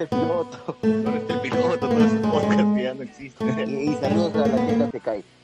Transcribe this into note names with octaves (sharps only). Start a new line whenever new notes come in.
B3
A3
B3
B3
B3
B3
A#3
A3
G#3
G3
G#3
A3
B3
G3
G#3
A3
A#3
B3
A#3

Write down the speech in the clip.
el piloto? ¿Dónde está el piloto? Todos esos podcasts que ya no existen. Y, y saludos a la tienda Sekai.